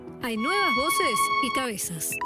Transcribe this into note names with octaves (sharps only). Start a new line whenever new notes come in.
C#6 C#7